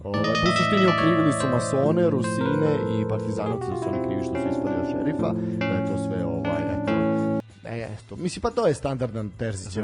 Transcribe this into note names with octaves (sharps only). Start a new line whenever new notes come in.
A2 E3 D5
D#5
D#5
E5
E5
E5
D5
C#5
C5
A2 F3
C5
A#4
B4
A4
G#4
B2 G4
F#4
F4
E4
C4
C#4
D4
D4
A2 F3
C#4
D4
A2 E3 C#4